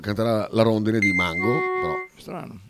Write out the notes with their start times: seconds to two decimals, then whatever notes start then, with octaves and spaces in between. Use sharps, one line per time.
1.02 C7
1.39 F#4